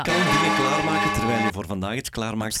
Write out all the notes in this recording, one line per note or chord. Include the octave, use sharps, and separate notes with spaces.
A2
G2
G2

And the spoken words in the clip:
kan dingen klaarmaken terwijl je voor vandaag iets klaarmaakt.